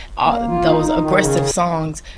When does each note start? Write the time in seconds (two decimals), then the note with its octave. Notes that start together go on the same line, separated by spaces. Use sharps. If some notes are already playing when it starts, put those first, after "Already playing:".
0.24 A#3
0.47 F4
0.70 D#4
0.86 D#4
1.04 D#3
1.21 C#3